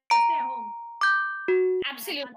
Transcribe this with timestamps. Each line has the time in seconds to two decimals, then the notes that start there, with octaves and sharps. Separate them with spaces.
0.10 A#5 D7
1.01 D6 G6
1.48 F#4